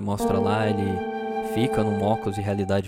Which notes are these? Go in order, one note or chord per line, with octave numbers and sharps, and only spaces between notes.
A3 A#3 G5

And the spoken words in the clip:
mostra lá, ele fica num óculos de realidade